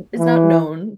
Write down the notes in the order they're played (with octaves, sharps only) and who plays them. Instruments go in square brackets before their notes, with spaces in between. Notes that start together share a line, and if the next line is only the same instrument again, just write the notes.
[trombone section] E3